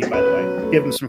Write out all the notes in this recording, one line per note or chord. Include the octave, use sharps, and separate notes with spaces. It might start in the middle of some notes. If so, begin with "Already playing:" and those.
Already playing: B2 F#3 A3
C#4 B4
F#3
A3